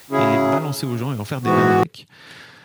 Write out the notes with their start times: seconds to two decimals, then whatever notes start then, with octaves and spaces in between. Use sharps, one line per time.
0.10 C#3 F#3 C#4 E4 G#4
1.44 G#2 E3 B3 F#4